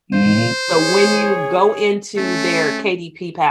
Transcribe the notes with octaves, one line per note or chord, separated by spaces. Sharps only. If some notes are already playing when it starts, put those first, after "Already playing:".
C5
G#4 C#5
A3 C#4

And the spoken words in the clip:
Mhm. So when you go into their KDP